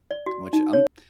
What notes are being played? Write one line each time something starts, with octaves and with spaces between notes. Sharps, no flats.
D5
F#4
D#4
C#5